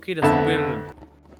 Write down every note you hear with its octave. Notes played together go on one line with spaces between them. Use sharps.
F2 D3 A3 B3 E5 A5